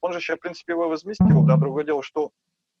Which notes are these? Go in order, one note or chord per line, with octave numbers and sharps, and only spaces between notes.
D#3 F#3 A3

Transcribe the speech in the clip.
Он же еще, в принципе, его возместил. Да, другое дело, что